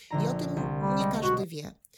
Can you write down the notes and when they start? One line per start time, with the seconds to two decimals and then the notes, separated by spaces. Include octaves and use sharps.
0.10 A#1 D3 A#5
0.57 C2
0.79 G3
1.00 G#3
1.23 B2 F#4